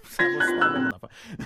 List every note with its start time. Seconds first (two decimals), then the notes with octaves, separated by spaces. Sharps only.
0.19 F4 G#6 A#6
0.40 F#6 G#6
0.48 F4
0.61 E6 F#6
0.76 C4